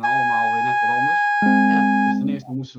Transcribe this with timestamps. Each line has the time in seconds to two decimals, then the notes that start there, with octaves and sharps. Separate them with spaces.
0.04 G#5
1.42 G#3 C4